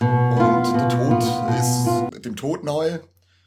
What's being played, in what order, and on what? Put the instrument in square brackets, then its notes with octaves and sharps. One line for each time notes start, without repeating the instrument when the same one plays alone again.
[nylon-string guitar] B2
B3 F4
B2
B3 F4
B2
B3 F4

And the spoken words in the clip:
und der Tod ist dem Tod nahe.